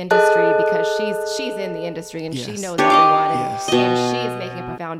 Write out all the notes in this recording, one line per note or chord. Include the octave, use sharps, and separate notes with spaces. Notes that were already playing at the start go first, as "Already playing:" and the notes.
G#4 A4 D#5 A5 F#6
D4 G4 B4 C#5
D#5 F5 D6
B2 D#5